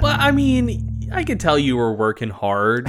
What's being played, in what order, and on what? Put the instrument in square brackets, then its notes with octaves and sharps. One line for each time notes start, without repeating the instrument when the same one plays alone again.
[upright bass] C#2 A2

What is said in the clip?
Well, I mean, I could tell you were working hard.